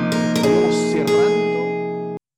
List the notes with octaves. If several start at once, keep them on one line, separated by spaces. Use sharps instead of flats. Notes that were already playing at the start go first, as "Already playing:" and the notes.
Already playing: C3 F3 A#3 D#4
A#4
A#4
G#4
G#4